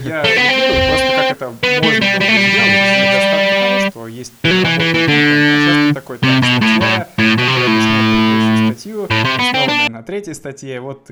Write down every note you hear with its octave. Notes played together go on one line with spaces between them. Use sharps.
A3
B3
C4
B3
A3
G3
G3
A3
G3
E3
F#3
E3
E3
E3
D3
C3
B2
A2
A2
A2
B2
C3
B2
A2
A2
C3
B3
C4
D4